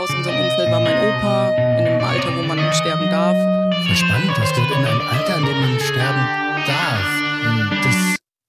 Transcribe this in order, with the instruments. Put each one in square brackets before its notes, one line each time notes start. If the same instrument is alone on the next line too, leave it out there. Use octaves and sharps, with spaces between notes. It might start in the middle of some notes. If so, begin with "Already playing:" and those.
Already playing: [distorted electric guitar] D5
[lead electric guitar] C#3
[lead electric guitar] C3 [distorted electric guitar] D#5
[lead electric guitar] A#2
C3
B2
B2
A#2
B2
[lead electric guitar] B2 [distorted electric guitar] D5
[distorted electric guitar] C#5
[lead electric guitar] C3 [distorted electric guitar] D5
[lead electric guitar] C3
D3
[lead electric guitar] D#3 [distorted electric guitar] D#5
[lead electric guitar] E3
E3
F#3
[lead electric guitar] F3 [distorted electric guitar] D5
[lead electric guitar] F3 [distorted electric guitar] C#5
[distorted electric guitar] C5
[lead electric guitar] E3 [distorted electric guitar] B4
[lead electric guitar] D#3 [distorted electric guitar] C#5
[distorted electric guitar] C5
B4
C#5
[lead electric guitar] D3 [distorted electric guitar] D5
[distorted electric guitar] D5
D#5
D5
[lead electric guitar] C3
[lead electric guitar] C#3 [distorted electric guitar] A#4
[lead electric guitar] C3
[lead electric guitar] C#3 [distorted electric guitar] A4
[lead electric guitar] C#3 [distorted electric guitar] G#4
[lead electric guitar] D3 [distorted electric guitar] G4
[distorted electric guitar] D#4
D4
C#4
D4
[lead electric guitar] G3 [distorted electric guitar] D4
[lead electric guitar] F#3